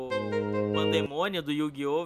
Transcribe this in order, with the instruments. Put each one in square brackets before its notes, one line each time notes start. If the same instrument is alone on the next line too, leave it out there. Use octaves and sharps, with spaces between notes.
[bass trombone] G#2 [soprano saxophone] C5
[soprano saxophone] A#4
C5
A#4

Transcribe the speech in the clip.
o Pandemônio do Yu-Gi-Oh!